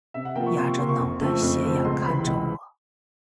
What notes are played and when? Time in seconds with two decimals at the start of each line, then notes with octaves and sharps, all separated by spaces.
0.14 C3 E5
0.25 F#5
0.35 F3 A#3 G5
0.46 C#6
0.57 C3 C6
0.68 C#6
0.79 F3 A#3 C6
0.89 C#6
0.99 F2
1.21 C#3 F3 A3 C4
1.42 F2
1.63 C#3 F3 A3 C4
1.84 C#2 C6
2.06 C3 E3 B5
2.27 C#2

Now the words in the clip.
压着脑袋，斜眼看着我。